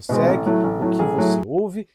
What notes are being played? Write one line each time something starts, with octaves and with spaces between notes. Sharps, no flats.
B2 G#3 C4
A1
A2 F#3 A3
A1
A2 F#3 A3
A1 G#4
A2 F#3 A3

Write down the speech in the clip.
segue, o que você ouve